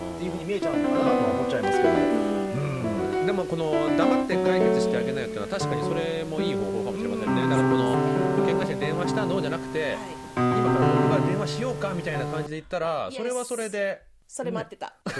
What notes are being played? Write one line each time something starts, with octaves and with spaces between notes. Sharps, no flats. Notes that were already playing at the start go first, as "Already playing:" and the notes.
Already playing: E4
E4
D4
C4
C4
B3
G4
F#4
E4
D4
E4
F#4
F#4
E4
D4
C4
F#3
F#3
A3
D3
D3
F#3
G3
C3
C3
C3
C3
D3
F#3
G3
G3
D3
C3
B2
B2
C3
D3
C3
D3
D3